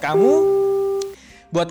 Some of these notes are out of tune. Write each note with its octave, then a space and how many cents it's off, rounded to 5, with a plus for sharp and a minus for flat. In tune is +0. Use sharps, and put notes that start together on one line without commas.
G4 +5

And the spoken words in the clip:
kamu buat